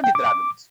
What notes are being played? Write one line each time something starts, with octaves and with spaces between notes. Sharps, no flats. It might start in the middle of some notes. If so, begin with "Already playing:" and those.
G5
D6
D6